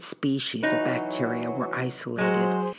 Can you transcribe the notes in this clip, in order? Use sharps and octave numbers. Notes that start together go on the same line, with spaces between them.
E3 F#3 D#4 B4
F#3 G#3 F#4 G#4 C5